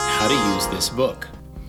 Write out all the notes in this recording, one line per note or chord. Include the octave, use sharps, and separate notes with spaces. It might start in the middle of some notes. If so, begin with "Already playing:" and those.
Already playing: F4 G#4
G2 F3 A#3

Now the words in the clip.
How to Use This Book.